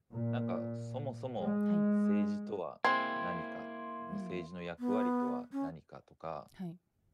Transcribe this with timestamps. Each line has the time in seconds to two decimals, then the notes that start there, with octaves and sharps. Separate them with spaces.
0.12 A#2
1.42 G#3
2.84 G#3 A#3 C4 E4 C6 G#6
4.79 B3
5.52 C#4